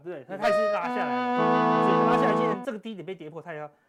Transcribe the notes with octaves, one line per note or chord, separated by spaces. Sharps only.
D#5
B3
E3 A3